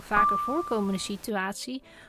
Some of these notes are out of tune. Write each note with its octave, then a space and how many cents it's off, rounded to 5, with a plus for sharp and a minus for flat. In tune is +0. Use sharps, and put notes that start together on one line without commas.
D6 +10